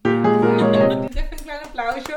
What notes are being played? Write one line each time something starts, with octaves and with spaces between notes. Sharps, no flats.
A#2 G4
G#3 G#4
A#2 A#4
G#3 C#5
C#5
C3 D#5